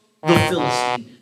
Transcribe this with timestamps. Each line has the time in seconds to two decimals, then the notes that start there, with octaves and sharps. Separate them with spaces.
0.25 D#3
0.57 B2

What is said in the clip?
the Philistine.